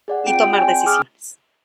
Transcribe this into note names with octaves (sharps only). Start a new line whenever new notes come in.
G#4 D5 F#5
C4 F4 G5 D7
G5 G#5
C6
G#4 D6 D#6 F6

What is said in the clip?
y tomar decisiones.